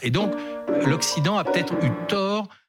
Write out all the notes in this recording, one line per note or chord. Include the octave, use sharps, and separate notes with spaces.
A#3 D4
G2 C#3 F#3 D4 E4
A#3 G#4 A#4 C5 D5
B5
C#4 D4 F#4 A#4 B4
F#2 A2 E3 F3 D4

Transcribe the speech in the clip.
Et donc, l'Occident a peut-être eu tort